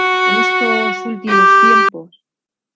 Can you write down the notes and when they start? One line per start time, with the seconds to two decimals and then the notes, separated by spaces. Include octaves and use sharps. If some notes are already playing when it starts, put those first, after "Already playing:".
Already playing: F#4
1.29 G4